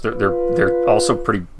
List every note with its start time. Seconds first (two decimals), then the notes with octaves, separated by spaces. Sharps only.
0.11 F4 B4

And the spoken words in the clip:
They're they're they're also pretty